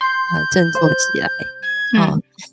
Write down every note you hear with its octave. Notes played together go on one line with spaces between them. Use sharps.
C6 G6
C5
G#6